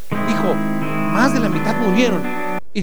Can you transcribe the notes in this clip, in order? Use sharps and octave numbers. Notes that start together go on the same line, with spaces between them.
D#3 G#3 C4 E4
D#3 G#3 C4 E4
F#3 B3 D4
F#3 B3 D4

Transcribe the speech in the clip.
dijo, más de la mitad murieron. Y